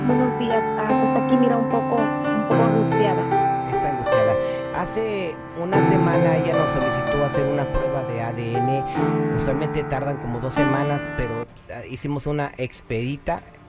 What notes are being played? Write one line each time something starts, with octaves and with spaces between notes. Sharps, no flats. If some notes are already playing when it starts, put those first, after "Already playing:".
Already playing: D2 D3 G3
A4
A4
C4
C4
C4
D4
D4
C2 C3 E3 C5
A4
G4
G4
D5
C5
D2 C3 E3 A4
C5
D5
D5
D5
C5
C5
G4
E2 D3 A3
D4